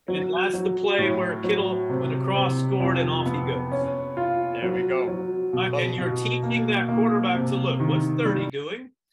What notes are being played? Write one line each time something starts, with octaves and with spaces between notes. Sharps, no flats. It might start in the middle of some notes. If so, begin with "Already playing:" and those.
F#3
F#3
A2
F#3
C3
C3
F2
B3
C#4
F4
F#3
F#3
B2
B2
A#3
A#3
C3
D#3
G3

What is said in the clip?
And that's the play where Kittle went across, scored, and off he goes. There we go. Uh, and you're teaching that quarterback to look what's 30 doing?